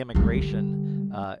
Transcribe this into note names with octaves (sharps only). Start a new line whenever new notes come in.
D3 G3